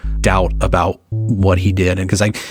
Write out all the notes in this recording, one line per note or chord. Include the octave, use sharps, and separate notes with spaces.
G#1
A2
F#2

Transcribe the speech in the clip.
doubt about what he did and because I